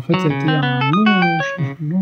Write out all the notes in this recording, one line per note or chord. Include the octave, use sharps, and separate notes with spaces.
F#3
C#3
C4
B3
A4
D#6
F#4
G5
C#5
C#3